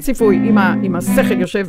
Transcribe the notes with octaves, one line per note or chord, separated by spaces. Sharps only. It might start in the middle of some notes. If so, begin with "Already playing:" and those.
B2 G#3 C4
G#3 C4
G3 B3